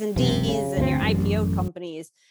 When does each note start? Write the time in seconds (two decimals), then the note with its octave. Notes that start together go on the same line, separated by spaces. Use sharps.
0.16 E1 B1 F#2 C3
0.48 C#3
0.77 D2 G2 G#3 C4
1.02 A1 F#2 G3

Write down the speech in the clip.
and D's and your IPO companies,